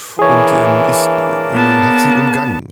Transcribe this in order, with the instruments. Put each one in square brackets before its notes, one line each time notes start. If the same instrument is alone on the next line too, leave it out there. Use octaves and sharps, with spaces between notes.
[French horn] E3 [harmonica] A#3 D4 [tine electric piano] G#4 C#5
[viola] B3 A5